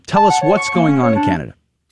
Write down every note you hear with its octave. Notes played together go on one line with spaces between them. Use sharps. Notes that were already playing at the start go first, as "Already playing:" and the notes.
A5
F#5
C#5
C#6
A#3
C#4
C#5
D4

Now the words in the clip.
Tell us what's going on in Canada.